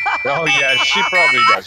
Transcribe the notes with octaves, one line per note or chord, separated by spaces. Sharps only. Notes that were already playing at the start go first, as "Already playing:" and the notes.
Already playing: B6 D7
C#7 E7
D7 F#7
A#6 C#7
E6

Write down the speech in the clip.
Oh yeah, she probably does.